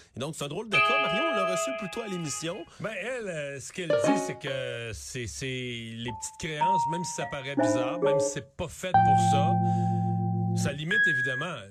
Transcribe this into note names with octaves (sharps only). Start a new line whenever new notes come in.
G#4 E5 D7 E7 G7
A#4 D5
C#4 F4 F#4 D#5
C#5
A5
A#5
F5
D4 D#4 C5 E5 G#5 B5
G#4 C#5 A5
A2 F3 G5
G#6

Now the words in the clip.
Et donc c'est un drôle de cas. Marion l'a reçu plutôt à l'émission. Ben elle, euh, ce qu'elle dit, c'est que c'est les petites créances, même si ça paraît bizarre, même si c'est pas fait pour ça. Ça limite, évidemment.